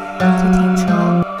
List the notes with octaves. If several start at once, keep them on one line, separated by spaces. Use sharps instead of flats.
F#3
F3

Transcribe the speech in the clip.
就停车